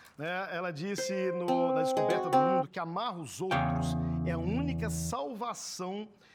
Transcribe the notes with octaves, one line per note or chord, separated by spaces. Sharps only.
C5
C4
G#3
F#4
C4
E2 C#3 C#5 F5 G5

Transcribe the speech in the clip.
Né? Ela disse no, na Descoberta do Mundo que amar os outros é a única salvação